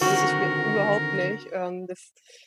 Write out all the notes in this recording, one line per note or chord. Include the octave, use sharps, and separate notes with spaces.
D3 D#3 C4 F#4 A#4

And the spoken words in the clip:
Nee, ich will überhaupt nicht. Ähm, das,